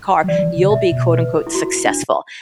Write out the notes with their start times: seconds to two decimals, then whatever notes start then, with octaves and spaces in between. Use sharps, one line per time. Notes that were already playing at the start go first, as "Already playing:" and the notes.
0.24 F#3
0.28 E3 D5
0.38 F#3
0.43 E3
0.57 D3
0.71 B2 E5
0.92 B2
1.13 B4
1.34 A4
1.47 E4
1.54 F#4
1.76 E4
1.85 D4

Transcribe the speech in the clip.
car, you'll be quote unquote successful.